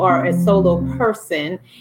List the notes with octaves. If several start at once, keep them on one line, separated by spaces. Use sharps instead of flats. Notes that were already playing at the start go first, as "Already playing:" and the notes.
Already playing: C3
C4
F3
D2
C3
C4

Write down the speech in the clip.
are a solo person